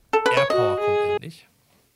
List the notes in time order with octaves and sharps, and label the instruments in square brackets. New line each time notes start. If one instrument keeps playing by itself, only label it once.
[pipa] A4
B4
C#5
[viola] F#4 [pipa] D#5
[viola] G#4